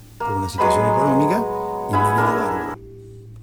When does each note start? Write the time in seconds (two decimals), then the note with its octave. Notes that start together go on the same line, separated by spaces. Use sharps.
0.20 A#3
0.58 F#3 G#3 B3 B5
1.93 E4 G#4 F#5 B5
2.18 D4 E4 A#4